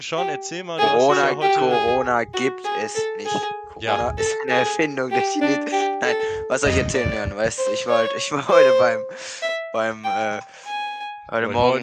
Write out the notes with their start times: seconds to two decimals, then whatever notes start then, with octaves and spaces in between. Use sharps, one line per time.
0.17 G4
0.79 G#4
1.10 F#4
1.41 G4
1.71 G#4
2.33 F#4
2.64 G#4
2.94 A4
3.25 G#4
3.87 G#4
4.18 A4
4.49 G#4
5.11 G4
5.41 D4
5.72 G4
6.03 A4
6.64 D#5
6.95 D5
7.58 C5
7.89 C#5
8.49 C5
9.42 E5
10.04 G5
10.66 G#5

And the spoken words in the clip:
Sean, erzähl mal, du hast es Corona, ja heute. Corona gibt es nicht. Corona ist eine Erfindung der Chinesen. Nein, was soll ich erzählen, Leon? Weißt du, ich war, halt, ich war heute beim, beim, äh, heute Morgen.